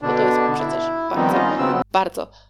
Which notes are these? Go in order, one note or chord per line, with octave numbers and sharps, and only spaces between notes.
B2 D3 D4
E4
D#3 F3 G3 B3 C4 D#4
C#4 D#4 F4 D#5
C#3 F#3 B3 C4 E6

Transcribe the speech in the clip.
bo to jest przecież bardzo, bardzo